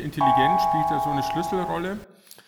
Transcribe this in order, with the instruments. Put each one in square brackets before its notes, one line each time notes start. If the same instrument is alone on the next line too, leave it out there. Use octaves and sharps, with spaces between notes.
[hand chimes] E5 G5 G#5 B5 C#6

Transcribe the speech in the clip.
Intelligenz spielt da so eine Schlüsselrolle